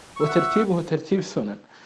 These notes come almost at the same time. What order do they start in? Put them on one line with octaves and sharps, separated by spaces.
C#6 E6 E5 F#5